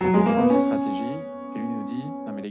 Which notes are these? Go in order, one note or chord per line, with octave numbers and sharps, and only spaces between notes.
F#3
G#3
A#3
B3
C#4